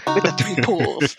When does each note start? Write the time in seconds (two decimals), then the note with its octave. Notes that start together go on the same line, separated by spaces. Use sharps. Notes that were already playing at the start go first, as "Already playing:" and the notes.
0.07 C#3 D#4 F#4
0.23 F#3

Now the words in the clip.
with the three pools.